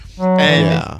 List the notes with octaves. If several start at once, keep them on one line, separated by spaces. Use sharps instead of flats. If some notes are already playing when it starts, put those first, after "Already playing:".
F#3
E3